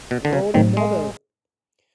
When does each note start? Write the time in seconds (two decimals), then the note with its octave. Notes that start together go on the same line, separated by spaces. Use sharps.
0.11 B2
0.25 D3
0.33 C#3
0.54 A2 D#3 F#3 A3 C4 D#4
0.77 G#3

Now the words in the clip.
role model,